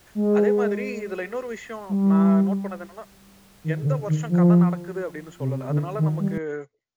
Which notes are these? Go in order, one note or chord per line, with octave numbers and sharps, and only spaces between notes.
G#3
G3
D#3
C3
D3
D#3
F3
C3
D3
D#3
G3